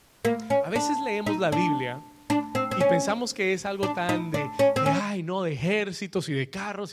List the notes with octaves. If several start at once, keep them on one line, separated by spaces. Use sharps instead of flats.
A#3
C#4
D4
D#4
D4
D4
C4
C4
C#4
D4
D#4
D4
C#4
C4
C#4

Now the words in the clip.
A veces leemos la Biblia y pensamos que es algo tan de, de, ay, no, de ejércitos y de carros